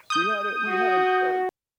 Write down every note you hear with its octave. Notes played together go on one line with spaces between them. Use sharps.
D#6 G6
F#4